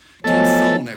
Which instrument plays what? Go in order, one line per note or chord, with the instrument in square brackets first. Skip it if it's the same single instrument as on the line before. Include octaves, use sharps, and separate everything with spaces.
[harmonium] F3 F#3 [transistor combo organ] A3 A4 [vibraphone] B3 D#5 G#5